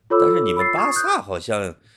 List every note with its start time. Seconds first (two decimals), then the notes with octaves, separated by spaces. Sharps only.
0.10 F4 A4 C#5 B5 D6 E6
0.57 B5 E6 A6 C7
0.78 C#6 D#6 G#6
0.96 D#6 F#6 G6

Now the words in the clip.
但是你们巴萨好像